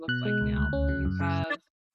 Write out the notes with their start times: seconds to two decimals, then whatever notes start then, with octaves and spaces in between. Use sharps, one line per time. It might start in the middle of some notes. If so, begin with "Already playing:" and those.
0.08 B2 F#6
0.25 G#3
0.41 C#2
0.57 D2
0.73 C#4
0.89 C#3
1.05 F#2
1.20 C#3